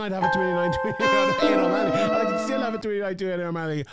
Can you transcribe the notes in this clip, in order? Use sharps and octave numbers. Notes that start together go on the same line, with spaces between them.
C5 G#5 A5 G6
C#4 C5
C4 D4 D#4 B4 E5
A3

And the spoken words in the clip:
I'd have a 29 28 O'Malley. And I could still have a 29 28 O'Malley.